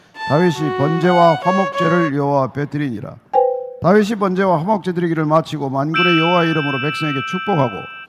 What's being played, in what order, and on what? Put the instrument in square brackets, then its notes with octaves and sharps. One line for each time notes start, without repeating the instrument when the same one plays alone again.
[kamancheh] A5
F#4
F#5
C#5
C#5
[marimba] B4 C5 G5 G#5
[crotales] E6 G6 D7 E7 F#7